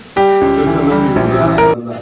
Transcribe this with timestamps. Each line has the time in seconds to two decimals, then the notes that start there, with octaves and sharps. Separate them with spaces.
0.16 G3 G4
0.41 C#2
0.66 E3
0.92 G3
1.16 A#1
1.41 E3
1.58 A#4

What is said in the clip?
персонализм, да, да, да.